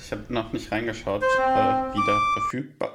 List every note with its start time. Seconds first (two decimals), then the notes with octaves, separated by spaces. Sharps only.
1.22 C5
1.37 C4
1.98 D6